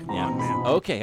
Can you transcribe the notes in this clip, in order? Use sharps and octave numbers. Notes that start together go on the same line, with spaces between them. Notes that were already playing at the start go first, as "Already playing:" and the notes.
Already playing: E3
C4 A#5
B2
B5
B2